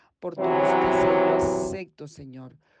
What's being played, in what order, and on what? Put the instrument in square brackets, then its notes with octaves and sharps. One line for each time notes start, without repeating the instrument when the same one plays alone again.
[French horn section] E2 C3 E3 F#3